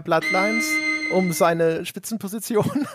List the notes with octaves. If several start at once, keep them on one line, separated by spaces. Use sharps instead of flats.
D#4 C7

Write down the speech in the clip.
Bloodlines um seine Spitzenposition.